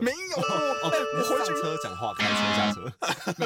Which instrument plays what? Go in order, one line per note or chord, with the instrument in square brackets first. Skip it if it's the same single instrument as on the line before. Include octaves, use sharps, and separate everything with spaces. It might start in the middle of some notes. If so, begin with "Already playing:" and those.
[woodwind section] A4 D5 [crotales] D6 E6 E7
[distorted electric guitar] G#2 [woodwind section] A3 B3 C#4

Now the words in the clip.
没有，我回去车讲话，开车下车。